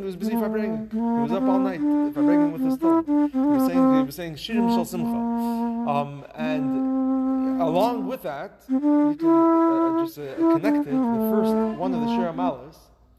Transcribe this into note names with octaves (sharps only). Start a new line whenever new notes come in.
A3
A#3
A3
A3
A#3
A#3
C4
D4
D4
C4
E4
D4
C4
D4
C4
C4
A#3
A#3
A#3
C4
C4
D4
E4
E4
D4
C4
A#3
A3
C4
A#3
C4